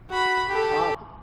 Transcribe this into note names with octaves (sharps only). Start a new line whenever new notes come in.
F#4 B5
G4 A4